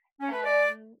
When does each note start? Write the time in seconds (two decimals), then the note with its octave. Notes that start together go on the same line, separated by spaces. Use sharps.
0.20 C#4
0.32 B4
0.44 D5